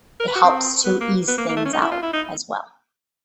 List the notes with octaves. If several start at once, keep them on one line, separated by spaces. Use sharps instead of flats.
A#4
B4
F#4
C4
B3
A#3
B3
A#3
A#3
A3
C#4
D#4
E4
F4
E4
D#4